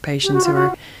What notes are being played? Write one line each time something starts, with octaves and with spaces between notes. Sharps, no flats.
G4
F#4
F4
F#4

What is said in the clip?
patients who are